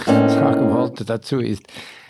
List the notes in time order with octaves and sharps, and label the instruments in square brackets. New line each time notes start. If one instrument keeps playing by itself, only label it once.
[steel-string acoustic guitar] A2 A#3 C4 C#4 D#4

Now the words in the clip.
sagen wollte dazu ist,